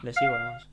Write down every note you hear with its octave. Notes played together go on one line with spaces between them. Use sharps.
F5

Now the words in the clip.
le sigo además.